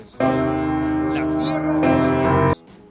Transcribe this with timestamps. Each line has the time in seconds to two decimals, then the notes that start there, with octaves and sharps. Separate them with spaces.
0.20 D#2 C3 C4
0.41 D#2
0.62 D#3
0.82 D#3
1.01 D#2
1.22 D#3
1.43 D#2
1.63 D#3
1.83 F2 C3 C4
2.04 C3
2.24 F#1